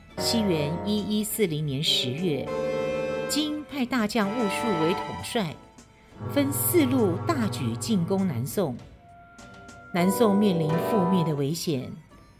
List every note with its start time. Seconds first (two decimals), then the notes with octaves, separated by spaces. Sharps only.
0.17 F#2 D#3 F#3 D5
0.53 G#2 F3
1.82 C#3 G3
2.15 D#2 D3
2.47 A3 A4 C5
4.23 G#2 D3 A4 G5 B5
6.16 G#2 B2
8.98 F5
9.96 G2 A#2 F#4 B4
10.69 B2 A3 D4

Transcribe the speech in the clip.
西元一一四零年十月。金派大将兀术为统帅，分四路大举进攻南宋。南宋面临覆灭的危险，